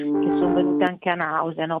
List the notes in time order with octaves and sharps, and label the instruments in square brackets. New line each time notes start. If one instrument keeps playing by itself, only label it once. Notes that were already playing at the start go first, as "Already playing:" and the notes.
Already playing: [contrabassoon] D3
[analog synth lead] G4
G4
F4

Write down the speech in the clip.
che sono venute anche a nausea, no?